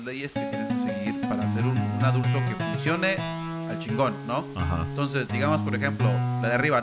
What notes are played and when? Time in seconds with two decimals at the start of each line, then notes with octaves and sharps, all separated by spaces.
0.36 C#4
0.53 C#4
0.70 B3
0.88 C#4
1.06 C#4
1.23 B3
1.42 G#2
1.59 B2
1.76 G#2
2.00 B2
2.24 B2
2.46 F#3
2.60 E3
2.73 C#3
2.86 E3
3.18 E3
3.88 C#3
4.59 C#3
5.29 G#2
6.00 B2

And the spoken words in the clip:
leyes que tienes que seguir para ser un, un adulto que funcione al chingón, ¿no? Ajá. Entonces, digamos, por ejemplo, la de arriba,